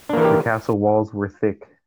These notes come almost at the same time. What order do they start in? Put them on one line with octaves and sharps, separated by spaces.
D4 A#3 E3 A#4 G4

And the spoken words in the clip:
The castle walls were thick.